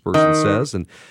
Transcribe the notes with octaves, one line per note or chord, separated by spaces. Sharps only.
D#3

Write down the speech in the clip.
person says, and